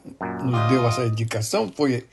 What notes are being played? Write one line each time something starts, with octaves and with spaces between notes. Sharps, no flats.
F#2 A#2
D2 F4 G4 D#5 D#6